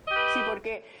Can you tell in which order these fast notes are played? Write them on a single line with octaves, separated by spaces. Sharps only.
D#5 G4 B4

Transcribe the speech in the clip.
Sí, porque